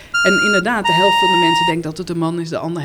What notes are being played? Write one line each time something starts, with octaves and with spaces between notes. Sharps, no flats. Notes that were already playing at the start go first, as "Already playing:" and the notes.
F6
A#5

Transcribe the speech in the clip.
En inderdaad, de helft van de mensen denkt dat het een man is, de andere